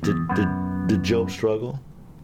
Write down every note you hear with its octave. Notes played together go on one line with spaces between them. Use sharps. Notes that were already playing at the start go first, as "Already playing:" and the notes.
E2
F#2 B3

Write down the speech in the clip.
did did did Job struggle?